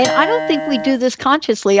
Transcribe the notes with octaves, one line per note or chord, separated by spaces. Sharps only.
D#3